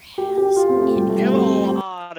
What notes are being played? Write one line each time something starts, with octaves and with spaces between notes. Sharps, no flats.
G4
G4
F4
C4
A3
G3
A3
A3
C4